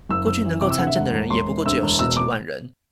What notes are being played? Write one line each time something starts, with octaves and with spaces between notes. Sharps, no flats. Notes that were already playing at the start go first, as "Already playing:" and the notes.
F#1 E6
F#1 E6
E3
C3 D6
E6
D2 F#5
E5
E1 F#5
E1
E1 C6
E1
D2 E6
E1
B2 E6
D6